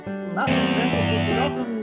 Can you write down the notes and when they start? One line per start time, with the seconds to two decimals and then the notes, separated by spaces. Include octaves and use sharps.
0.06 G3
0.47 E2 G3 A#3 C4
0.93 G2 D5
1.30 G4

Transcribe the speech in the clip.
w naszym kręgu kulturowym,